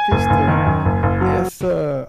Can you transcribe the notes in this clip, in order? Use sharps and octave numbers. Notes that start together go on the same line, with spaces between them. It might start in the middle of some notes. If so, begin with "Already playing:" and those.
Already playing: G#5
F#1
F#1
D#3
F#2
F#1
F#1
F#3